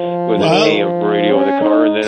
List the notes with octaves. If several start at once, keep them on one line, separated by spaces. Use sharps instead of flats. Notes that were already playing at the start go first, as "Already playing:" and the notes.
Already playing: F3
D#3
F3
C#4
D#4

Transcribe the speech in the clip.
with well, an AM radio in the car, and then